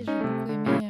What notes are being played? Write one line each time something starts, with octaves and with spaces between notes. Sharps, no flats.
C#4 D#4
C3 A3
D3
A#2 C#3 F#3 C#4 E4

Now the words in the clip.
aussi, j'ai beaucoup aimé.